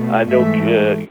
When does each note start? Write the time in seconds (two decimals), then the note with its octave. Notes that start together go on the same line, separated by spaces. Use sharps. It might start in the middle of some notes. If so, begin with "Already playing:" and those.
Already playing: B2 A3
0.29 G#2 E3 A3 E5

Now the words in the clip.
I know uh,